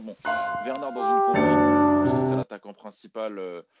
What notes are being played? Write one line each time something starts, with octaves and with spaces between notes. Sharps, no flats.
F5 C6 F#6
G4
F#1 D4 A6 C#7
C3